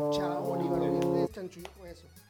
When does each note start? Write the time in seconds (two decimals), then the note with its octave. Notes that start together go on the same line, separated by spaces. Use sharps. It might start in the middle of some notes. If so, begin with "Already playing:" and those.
Already playing: D3
0.38 C#3 F3